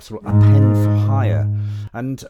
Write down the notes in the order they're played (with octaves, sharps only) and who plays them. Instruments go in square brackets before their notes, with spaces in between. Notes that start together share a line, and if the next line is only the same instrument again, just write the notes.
[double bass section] G#2